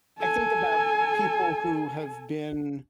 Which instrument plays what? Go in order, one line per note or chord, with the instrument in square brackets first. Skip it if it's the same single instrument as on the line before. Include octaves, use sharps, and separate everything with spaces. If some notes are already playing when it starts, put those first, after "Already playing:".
[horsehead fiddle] A4 G#5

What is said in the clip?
I think about people who have been,